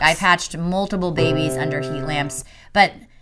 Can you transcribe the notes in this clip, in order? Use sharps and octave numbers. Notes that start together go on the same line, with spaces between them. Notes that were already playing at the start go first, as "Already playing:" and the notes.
C3